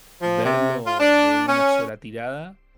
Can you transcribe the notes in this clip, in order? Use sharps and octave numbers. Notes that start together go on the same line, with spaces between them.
F3
C3
F4
D4
C#4